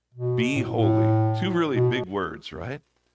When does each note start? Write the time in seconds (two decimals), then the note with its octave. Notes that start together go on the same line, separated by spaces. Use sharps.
0.14 B2
0.55 A2
0.70 A2
1.74 B2